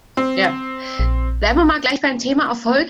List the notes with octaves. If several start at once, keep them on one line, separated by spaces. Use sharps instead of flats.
C4
A#1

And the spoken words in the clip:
Ja. Bleiben wir mal gleich beim Thema Erfolg.